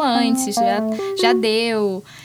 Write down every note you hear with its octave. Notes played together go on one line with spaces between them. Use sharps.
C4
A#3
A3
G4
F#4